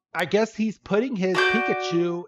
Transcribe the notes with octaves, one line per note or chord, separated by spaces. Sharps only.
F#4 D5 G6